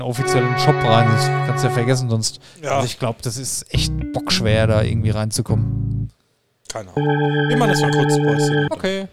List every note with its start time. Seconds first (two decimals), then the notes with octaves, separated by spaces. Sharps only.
0.17 C#3 F#4
3.75 B1 D#3
4.02 D4
4.31 F#3
4.48 A1 F#2 A#2 D#3
5.49 A1 A2 C#3 F#3
6.97 D3 A4 G5 G#5